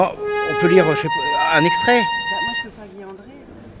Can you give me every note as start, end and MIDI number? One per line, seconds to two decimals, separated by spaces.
0.19 1.00 68
1.05 2.61 82